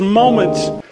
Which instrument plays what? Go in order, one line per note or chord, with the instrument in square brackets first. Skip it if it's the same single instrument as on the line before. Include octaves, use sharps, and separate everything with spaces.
[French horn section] D2 C3 D#3 G#3 A#3 D#5